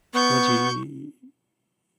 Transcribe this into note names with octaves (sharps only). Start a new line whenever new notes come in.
B3 C#6 G6